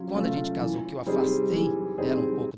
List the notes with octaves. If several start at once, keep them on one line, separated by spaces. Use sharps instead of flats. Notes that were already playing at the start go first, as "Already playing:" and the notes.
Already playing: F#3 C#4 F4
A3 C#4 F4
E3
G3 C4 D#4 G#4
E3
G3 C4 D#4 G#4